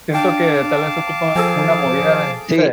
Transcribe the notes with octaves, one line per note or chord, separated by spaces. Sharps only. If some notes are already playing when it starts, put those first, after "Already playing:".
D4 F5 G5 A5 D6
F3 G#4 A4 C5 G#5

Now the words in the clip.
Siento que tal vez ocupa una movida. Sí, Sí.